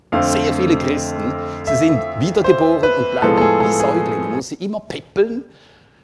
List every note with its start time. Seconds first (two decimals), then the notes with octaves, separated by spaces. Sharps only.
0.12 F2 D3 A3 C4 F5
1.67 E5
2.44 C5
2.83 B4
3.22 A2 F3 G#3 B3 A4
3.38 A4
3.41 G#4
3.60 A4
3.80 G#4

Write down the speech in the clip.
Sehr viele Christen, sie sind wiedergeboren und bleiben wie Säuglinge. Man muss sie immer peppeln,